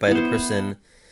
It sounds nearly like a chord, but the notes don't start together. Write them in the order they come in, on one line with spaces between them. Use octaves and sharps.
E4 B3 C5